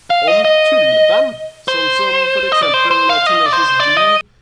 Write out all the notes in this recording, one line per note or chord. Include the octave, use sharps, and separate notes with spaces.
F5
D#5
D#5
C5
D#5
D5
C5
C5
F5
D#5
D5
C5
D5
D#5